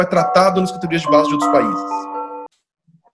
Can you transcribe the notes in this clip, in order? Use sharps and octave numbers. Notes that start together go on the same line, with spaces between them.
G4 B4 F#5
D4 D5 C6 C#6
B4 F5 A#5 C#6 D#6 E6
G4 A5
B4